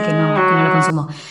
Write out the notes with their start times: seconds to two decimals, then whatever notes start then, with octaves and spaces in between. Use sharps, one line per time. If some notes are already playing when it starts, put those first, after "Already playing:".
Already playing: G#3
0.36 F#3 F#4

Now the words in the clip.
que no, que no lo consumo.